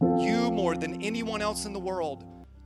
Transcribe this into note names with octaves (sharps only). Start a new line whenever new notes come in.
F3 C4 F4 A4